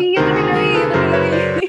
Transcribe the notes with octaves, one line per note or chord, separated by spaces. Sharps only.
D2 C3 D#3 A#4 C5
G#4
G#4 A#4
A4 B4
F#2 C#3 F#3 A#4 C5
B4 C#5
C5 D5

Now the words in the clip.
sí, yo también la vi, yo también la vi.